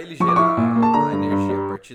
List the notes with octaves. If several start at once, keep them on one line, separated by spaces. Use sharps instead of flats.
F3 C#6
D6
E4 C#6
A#2
A#3
A5
D3 A#5
G2
G2
G3